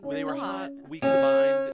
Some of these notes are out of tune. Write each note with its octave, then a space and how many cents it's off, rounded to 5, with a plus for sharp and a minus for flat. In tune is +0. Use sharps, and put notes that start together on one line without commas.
C#4 +10
C#4 -35